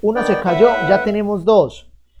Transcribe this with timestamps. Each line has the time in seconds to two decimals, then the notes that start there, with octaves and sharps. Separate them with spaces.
0.16 D#3 B3 D4 D5 G5
0.46 A2 B3 E4 B4 E5 F#5